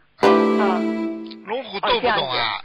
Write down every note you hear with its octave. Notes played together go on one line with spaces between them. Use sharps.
F3 A3 D4 E4 G4 B4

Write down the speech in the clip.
啊，嗯。龙虎斗不懂啊？